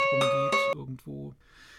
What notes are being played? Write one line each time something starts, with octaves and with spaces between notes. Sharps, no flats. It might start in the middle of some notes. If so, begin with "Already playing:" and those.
Already playing: C#5
D#6
C#5